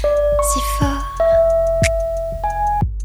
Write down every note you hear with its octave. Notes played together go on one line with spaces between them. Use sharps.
D5
C#6
E5
G#5